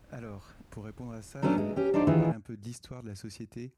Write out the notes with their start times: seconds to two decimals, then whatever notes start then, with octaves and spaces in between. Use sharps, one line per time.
1.42 F#3 A3 B3 C#4 D4
1.58 G#3
1.76 C#4 G4
1.94 D4 D#4 F4 C5 D5
2.07 D#3 E3 E4 F4 G#4